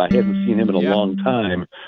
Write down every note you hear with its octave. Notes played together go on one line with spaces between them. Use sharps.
G3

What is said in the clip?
I hadn't seen him in a yeah. long time,